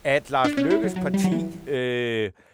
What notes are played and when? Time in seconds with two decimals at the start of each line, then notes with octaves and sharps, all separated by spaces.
0.44 D4
0.57 C#4
0.70 E4
0.84 F#3
0.96 F#3
1.14 G3
1.24 F#3
1.32 E3